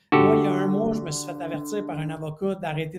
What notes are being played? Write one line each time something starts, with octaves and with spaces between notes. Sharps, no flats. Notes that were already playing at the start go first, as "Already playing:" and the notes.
D3 F#4 G4 A4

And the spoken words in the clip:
Hmm. Moi, il y a un mois, je me suis fait avertir par un avocat d'arrêter